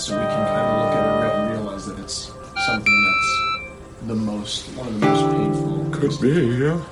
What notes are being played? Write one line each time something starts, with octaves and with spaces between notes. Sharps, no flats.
D3 G3 D#5
G5 F6
E6 D7
D3 E3 G4